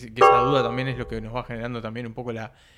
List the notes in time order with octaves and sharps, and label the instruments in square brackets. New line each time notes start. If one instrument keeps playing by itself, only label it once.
[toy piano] G#4 B4 D5 G5 B5 C#6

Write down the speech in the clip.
esa duda también es lo que nos va generando también un poco la,